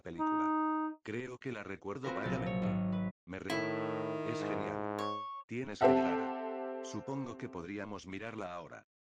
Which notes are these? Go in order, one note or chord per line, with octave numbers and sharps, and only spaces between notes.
D#4
C4 F4 F#4 G#4 A#4 B4
A#1 C3 F#3 A6
C#5
G#1
B4
A2 D#3 E4
G#2
C#5
C4 G4 A4 E5 F#5